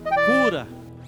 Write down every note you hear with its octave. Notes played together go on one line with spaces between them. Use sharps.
D#5
G5
D5